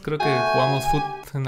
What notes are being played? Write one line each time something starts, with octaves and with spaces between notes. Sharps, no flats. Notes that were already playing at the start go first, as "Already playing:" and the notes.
A3 F#4 G#5 G6
G4